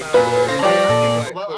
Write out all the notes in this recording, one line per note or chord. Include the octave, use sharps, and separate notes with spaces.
A#2 F#4 B4 G#5
C#4 C5 F5 A#6
F3 G3 G4 C#5 D5
A#2 A4